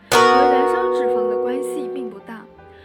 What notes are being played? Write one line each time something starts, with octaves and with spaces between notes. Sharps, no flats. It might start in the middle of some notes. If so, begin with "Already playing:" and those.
B3 F#4 A#4